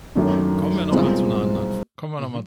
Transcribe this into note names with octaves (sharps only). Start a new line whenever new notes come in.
F#2 D#3 F#3 A3 D4
C2 B2 G#3 C4 F4